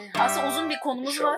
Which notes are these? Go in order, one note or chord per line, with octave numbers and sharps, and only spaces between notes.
G2 G3 E5 G5